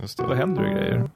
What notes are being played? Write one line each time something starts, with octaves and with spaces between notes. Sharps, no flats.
F#4
G3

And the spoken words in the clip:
Just det. Då händer det grejer.